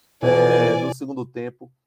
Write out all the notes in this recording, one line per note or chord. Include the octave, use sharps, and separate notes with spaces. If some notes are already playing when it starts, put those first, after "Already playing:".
F2 B2 E3 D5 G#5